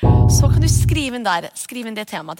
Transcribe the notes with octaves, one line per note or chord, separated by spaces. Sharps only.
A1 F2 G#2 B2